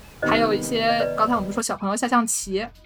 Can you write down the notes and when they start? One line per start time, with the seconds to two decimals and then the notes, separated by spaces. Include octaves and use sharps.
0.22 C3 D#3 B3 D#4 C5 D#5
0.90 D#5
1.00 B4 D5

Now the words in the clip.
还有一些刚才我们说小朋友下象棋，